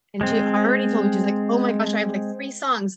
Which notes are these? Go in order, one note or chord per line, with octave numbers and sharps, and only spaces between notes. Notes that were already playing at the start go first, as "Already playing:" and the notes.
G#3 C4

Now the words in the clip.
And she already told me, she's like, oh my gosh, I have like three songs